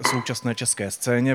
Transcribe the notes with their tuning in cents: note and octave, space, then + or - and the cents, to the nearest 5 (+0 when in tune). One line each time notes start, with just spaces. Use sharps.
B5 +40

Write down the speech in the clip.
současné české scéně.